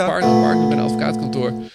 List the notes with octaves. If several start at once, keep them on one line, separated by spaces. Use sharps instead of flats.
A#2 A3 B3